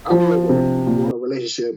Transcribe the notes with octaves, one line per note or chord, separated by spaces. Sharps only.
F3
C3
A#2